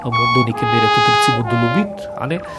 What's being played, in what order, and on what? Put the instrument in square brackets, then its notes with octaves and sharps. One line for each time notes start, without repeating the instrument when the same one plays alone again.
[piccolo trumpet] C#6
G#4
F4